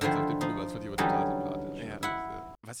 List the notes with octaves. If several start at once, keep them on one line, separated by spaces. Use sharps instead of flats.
D3 D#3 F3 E4 C5
F3 D#4
D3 E3 F#3 G3 C#4 D#4
E4 F#5